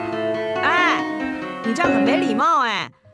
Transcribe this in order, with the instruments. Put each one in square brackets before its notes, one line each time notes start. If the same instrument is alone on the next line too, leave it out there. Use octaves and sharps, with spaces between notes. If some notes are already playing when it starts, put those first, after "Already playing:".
Already playing: [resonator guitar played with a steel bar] A2 [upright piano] F4
[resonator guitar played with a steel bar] A3
A3
F#4
D#4
D#4
C4
F#3
C4
[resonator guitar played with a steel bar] F#3 [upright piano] C#4
[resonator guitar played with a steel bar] F#3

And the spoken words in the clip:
哎，你这样很没礼貌哎，